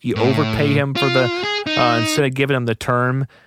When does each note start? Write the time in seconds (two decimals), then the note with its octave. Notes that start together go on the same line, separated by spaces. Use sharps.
0.16 A2
0.96 F4
1.44 G#4
1.67 D#4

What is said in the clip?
You overpay him for the uh, instead of giving him the term.